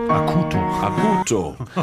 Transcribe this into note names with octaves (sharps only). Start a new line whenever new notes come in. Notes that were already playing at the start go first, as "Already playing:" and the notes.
Already playing: A#3
D#3 C#6
F#3
F#3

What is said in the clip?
Acuto. Acuto